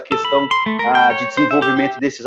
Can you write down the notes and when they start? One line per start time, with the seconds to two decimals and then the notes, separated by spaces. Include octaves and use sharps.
0.12 A4
0.25 B5
0.51 C6
0.66 A3
0.79 A#4
0.95 G5
1.10 C#5
1.37 C5
1.51 E5
1.62 G4
1.77 G4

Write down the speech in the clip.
questão uh, de desenvolvimento desses